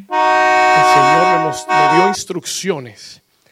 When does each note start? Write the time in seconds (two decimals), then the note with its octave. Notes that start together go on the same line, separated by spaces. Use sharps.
0.11 D#4 F#4
1.69 D#4 F#4
1.88 F#4 A#4